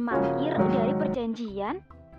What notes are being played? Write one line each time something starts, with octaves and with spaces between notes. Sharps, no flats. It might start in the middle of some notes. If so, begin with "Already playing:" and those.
C#3 F3 A#3 C#4 F#4
G#2 D#3 F#3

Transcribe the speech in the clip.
mangkir dari perjanjian?